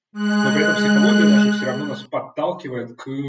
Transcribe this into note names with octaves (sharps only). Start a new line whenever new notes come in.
G#3 F#6